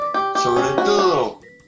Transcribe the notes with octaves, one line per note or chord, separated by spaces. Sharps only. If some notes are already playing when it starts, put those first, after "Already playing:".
Already playing: D5
G4
G4
C#4
F#4
F#4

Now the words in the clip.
Sobre todo